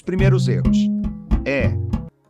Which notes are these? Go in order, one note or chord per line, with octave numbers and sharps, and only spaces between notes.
C3 F#3
G#3
E3
C4 E4
F#2 A#2
E3